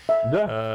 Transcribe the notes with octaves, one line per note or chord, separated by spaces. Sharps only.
E5